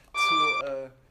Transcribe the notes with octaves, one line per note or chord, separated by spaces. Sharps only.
D6